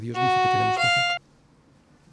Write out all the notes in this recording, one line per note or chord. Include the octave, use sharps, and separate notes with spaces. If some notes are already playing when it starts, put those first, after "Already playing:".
F#4
F5